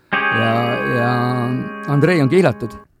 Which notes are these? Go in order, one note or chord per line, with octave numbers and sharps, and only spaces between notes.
G#3 C#4 G4 G#4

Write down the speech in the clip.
ja, ja Andrei on kiilatud,